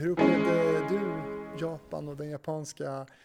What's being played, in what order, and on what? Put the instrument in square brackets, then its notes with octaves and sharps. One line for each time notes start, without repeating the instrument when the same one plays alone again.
[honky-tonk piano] E3 G#3 C#4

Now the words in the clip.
Hur upplevde du Japan och den japanska